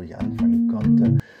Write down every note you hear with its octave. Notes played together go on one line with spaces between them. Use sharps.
A1 B3
A#3
D3 A#3
A2 C#3